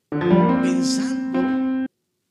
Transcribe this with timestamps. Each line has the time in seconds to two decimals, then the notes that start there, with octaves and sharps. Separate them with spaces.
0.12 D3
0.21 F3
0.30 G3
0.40 A#3
0.49 C4
1.34 C4